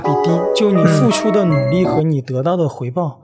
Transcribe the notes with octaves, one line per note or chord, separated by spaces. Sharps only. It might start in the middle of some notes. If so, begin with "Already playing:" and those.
D4 F#4 G#4 B5
G4 G#4 B4 C#5 D#5
G3 D#5 D6
D#4 E5 A#5 C#6
C2 C#5 C7
A#2 C#4 D4 E4 F#4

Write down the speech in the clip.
比低，就你付出的努力和你得到的回报。